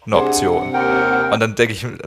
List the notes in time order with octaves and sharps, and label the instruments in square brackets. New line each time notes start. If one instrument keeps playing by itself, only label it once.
[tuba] C3 [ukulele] D4 G#4 C5 [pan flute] F#5
[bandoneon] D#2 A#4 G5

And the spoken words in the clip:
eine Option. Und dann denke ich,